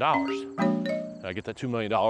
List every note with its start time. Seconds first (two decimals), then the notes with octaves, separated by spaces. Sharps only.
0.14 C#4
0.28 G4
0.58 F3 G#3 A#3 D4 F#4 C#5
0.86 C#5 D#5